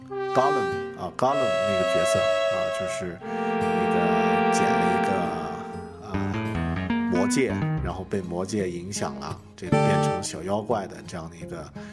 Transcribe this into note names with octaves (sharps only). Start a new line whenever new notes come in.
G4
C#5 E5
F3 A3 A#3 G4
G2
A2
E2
F#2
A#3
B3
G2
D#3
C2
D3 A3 G4 A4 D5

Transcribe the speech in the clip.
，Gollum 啊，Gollum 那个角色啊，就是 那个捡了一个啊魔戒，然后被魔戒影响了，这个变成小妖怪的这样的一个